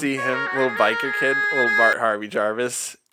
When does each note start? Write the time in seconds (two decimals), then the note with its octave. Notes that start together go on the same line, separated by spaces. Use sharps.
0.17 C#5
0.33 A#4
0.47 F#4
0.57 G#4
0.67 G#4
0.76 A#4
0.91 A#4
1.06 G#4
1.65 G#4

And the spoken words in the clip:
see him? Little biker kid, little Bart Harvey Jarvis.